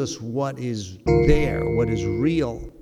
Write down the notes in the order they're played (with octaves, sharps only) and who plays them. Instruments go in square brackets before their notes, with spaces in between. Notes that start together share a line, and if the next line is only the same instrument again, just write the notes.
[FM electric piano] C#2 D#3 F4 A#4 C7 C#7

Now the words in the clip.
us what is there, what is real,